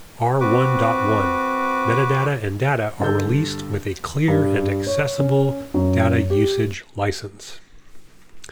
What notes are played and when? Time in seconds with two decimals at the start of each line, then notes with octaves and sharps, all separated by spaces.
0.41 C4 F#4 B4 D6
3.00 G2 D3 A4 G6
4.28 G2
4.87 C#5
5.19 C#4
5.74 F#2
6.30 G4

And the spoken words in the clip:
R1.1. Metadata and data are released with a clear and accessible data usage license.